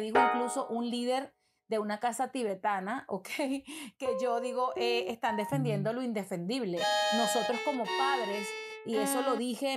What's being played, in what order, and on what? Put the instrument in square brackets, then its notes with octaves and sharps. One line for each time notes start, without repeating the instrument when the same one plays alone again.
[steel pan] G#4 A#4 D#5 F#5
[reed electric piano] C5
F#4
A#5
D3
[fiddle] D#5 G#5
A4
F#4 A#5
A4
C#4